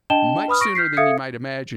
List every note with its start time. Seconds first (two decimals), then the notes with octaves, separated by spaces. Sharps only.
0.10 D4 D#5 G5 A5 E7 G7
0.48 B4 B5 D#6 F6
0.60 C#6 A#6 D7
0.75 F6 G6 B6 C7
0.97 A4 E5 F5 D#6 G#6 C#7